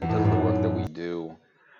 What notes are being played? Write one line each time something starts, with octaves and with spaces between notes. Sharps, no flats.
E2
A2
G#2
F#2
A2